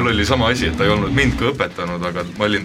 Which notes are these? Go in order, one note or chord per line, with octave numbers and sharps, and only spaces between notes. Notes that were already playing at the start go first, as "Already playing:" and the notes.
E2
D#2 A2 B3 D4
D#2 B2 E3
D#1 B1 C4 C#4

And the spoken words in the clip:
oli, mul oli sama asi, et ta ei olnud mind ka õpetanud, aga ma olin